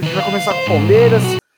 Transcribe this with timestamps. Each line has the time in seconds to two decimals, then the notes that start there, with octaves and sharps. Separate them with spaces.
0.02 D#3 B4
0.19 F5
0.51 C5
0.66 G#2
0.93 B1
1.24 F#4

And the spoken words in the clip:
A gente vai começar com Palmeiras,